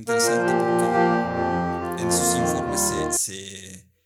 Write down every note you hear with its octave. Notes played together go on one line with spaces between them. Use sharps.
A#3 A#4
A#2 C5
F3
A#2 G4
F3
A#3
F3
A#2
F2
F3
F2
F3
F3 F4
F2 F4
A#3
F2 F4
D#3
D#2
G3
D#2
D#3